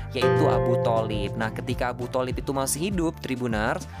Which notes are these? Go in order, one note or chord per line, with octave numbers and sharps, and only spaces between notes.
B2 F3 G4